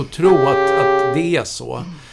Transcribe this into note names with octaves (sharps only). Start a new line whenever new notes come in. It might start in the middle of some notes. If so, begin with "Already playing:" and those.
C#3 G4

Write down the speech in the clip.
att tro att, att det är så. Mm.